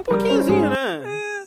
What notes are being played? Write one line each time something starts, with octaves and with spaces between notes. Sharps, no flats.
G3 A#4
C#4 C5
G#2 G#4